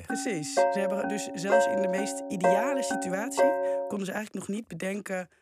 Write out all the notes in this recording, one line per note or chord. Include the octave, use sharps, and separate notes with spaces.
C#4
F#4 C#5 F5 A#5
C#4
F#4 C#5 F5 A#5
C#4
F#4 C#5 F5 A#5
C#4
F#4 C#5 F5 A#5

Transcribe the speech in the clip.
Precies. Ze hebben dus zelfs in de meest ideale situatie konden ze eigenlijk nog niet bedenken